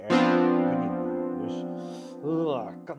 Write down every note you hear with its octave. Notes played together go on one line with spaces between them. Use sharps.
F3 B3 C4 D4 F4